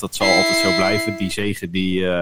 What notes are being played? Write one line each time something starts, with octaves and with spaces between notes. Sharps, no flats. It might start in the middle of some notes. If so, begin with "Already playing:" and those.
E4 C7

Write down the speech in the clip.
Dat zal altijd zo blijven. Die zegen, die,